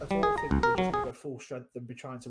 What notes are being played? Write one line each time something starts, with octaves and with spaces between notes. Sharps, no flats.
G3
G#4
A#5
C#2
A#4
F#3
G#4